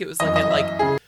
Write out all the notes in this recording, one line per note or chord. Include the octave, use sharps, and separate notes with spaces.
F#2 E3 D#5
D#5
E5
C#3 G#4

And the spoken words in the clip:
it was like at like